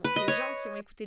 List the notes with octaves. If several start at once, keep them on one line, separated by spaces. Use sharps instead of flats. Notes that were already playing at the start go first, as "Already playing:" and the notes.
B4
D#5
C#5